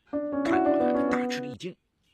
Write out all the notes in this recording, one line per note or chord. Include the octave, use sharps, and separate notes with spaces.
D4
C#4
E4
F#4
D4
B3
C#4
B3